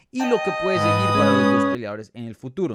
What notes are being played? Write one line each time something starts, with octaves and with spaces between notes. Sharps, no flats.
D#5 G5 A5
G#2 B4 D#6
G#3 C#4